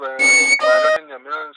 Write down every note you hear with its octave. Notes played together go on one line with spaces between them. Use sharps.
C#7
D#5